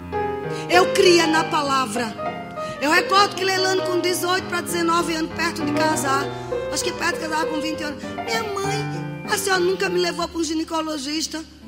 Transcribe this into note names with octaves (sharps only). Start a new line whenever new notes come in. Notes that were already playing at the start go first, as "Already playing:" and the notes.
Already playing: F2
C3 G#4
D#3
G#2 C5
D#3 D5
G#5
D#3 G5
G#2
G#2 F5
D#5
F3 F5
F3 D#5
D5
G#2
C5
B2 F4
F4
B2
D#4
B2 D#4
B2
G#2
F3
F3
G#2
B2 D4
D#4
B2 F4
G4
B2 F4
B2 C5
G#2 B4
D5
F3 C5
B4
F3 C5
G#2
G2 D5
F5
G5
G2 F5
D3 G5
F3
G2
F3
F3